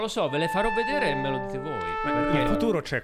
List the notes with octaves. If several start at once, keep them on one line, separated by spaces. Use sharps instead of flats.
A5
G3
A4
D4